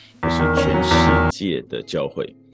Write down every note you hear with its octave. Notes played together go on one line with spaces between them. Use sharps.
E2
D#3
C#4
F#3
E2
D#3